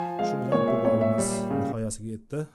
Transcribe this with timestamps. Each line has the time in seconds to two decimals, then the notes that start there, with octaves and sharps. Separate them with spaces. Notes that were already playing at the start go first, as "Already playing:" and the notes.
Already playing: F3 G#5
0.19 G#3 F5
0.52 A#2 C#5
0.68 E5
0.85 A#2 C#5
1.01 E5
1.18 G3
1.50 C#3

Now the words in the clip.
Shu bilan bu bobimiz nihoyasiga yetdi.